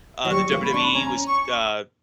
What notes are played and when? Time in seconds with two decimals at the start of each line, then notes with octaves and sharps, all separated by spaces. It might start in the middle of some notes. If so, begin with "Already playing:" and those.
0.25 F#3
0.31 G3 C#6
0.52 A#3
0.63 B5
0.73 D4 C#6
0.83 B5
0.95 C#4 A#5
1.27 C#6